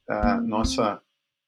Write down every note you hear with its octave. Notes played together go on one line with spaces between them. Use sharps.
A#3
C4